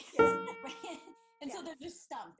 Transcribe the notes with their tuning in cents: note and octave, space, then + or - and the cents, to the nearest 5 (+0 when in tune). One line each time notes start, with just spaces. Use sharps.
A#4 -35